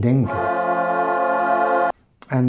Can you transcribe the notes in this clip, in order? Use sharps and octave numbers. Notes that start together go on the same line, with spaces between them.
F3 A3 C#4 F4